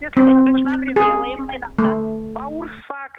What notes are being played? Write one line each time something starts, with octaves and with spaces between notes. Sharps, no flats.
C4
G#4
A3